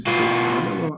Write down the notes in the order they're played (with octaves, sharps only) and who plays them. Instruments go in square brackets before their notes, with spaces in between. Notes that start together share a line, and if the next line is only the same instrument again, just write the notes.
[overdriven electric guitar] B2 F4